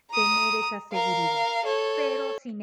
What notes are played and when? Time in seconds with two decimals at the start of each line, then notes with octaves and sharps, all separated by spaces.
0.10 A#5 D#6
0.93 A#4 F5
1.65 A4 C#5